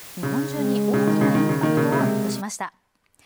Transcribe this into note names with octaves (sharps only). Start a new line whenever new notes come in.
C#3
G#3
C#3
D#3
C#3
D#3
C#3
D#3 A#3
C#3
C#3
C3 G#3